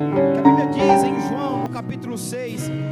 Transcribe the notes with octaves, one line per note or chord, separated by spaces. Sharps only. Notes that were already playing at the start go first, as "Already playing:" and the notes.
Already playing: D3
G3 C#4
D3 A#5
G3 C#4
G5